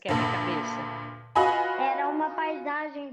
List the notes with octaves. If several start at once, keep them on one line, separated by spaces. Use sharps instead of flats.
D2 G2 A#2
F4 F#4 B4 D#5 G#5 B5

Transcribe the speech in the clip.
quebra-cabeça? Era uma paisagem